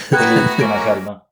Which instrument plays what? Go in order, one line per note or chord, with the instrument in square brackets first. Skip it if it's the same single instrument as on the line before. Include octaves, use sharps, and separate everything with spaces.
[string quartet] A3 F#4 A#5 [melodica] B3 B4 [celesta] G5 F#6 G#6
[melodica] A#3 C#4 [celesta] D7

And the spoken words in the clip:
politikerna själva.